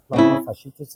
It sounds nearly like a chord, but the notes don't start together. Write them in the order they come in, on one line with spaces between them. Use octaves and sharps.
C4 C#3 E4